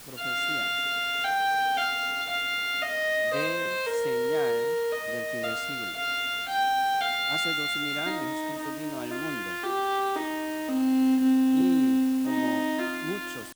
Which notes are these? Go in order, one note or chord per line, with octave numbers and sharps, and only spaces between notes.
F5
G5
F5
F5
D#5
C5
A#4
D#5
F5
F5
G5
F5
D#4
D#4
F4
G4
D#4
C4
C4
D#4
F4